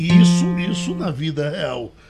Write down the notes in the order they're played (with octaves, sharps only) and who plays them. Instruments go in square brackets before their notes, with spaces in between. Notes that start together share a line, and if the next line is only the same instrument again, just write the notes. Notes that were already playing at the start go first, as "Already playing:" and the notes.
[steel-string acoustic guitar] F3